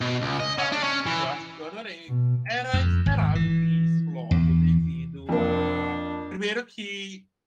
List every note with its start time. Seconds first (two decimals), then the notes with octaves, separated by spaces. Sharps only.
0.01 B2
0.21 C#2
0.40 D#5
0.58 C#4
0.72 D4
0.84 C#4
1.06 E3
2.07 B2
2.73 F2
3.06 G#1
3.35 E3
4.31 E2
5.29 F2 A#3 D4